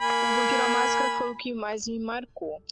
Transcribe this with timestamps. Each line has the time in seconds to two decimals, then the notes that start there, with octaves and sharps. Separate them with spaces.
0.01 A#3 G#5 B5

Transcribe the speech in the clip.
o Vampiro à Máscara foi o que mais me marcou.